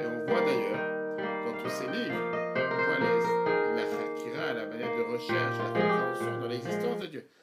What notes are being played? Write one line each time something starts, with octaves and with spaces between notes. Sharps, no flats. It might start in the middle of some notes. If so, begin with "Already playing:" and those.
Already playing: D#3
G3 A#3
D#3
G3 A#3
F5
C3 D#5
G5
F3 A#3 F5
D#5
C3 C5
A#4
C5
F3 A#3 A#4
A#4
D#3 G#4
A#3
D#3
A#3
A#2 G4
F4
F3 G#3
G#4
G4
A#2
F3 G#3